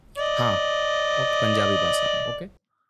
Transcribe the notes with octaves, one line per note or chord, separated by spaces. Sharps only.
D5 D#5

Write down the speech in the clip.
हाँ ओके पंजाबी भाषा में। ओके